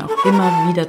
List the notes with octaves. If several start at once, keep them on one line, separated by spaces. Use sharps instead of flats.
A4
C#6
B4
A#5
A5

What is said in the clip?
auch immer wieder